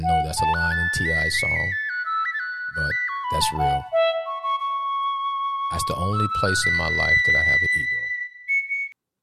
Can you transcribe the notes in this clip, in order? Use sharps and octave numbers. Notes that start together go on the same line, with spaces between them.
F#5
A5
F#6
A6
B6
B6
C#7
B6
A6
F#6
E6
B6
A6
F#6
F#6
B6
C#6
B5
A5
A5
F#5
E5
C#6
C#6
C#6
E6
E6
F#6
B6
C#7
C#7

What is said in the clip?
know that's a line in T.I.'s song, but that's real. That's the only place in my life that I have an ego.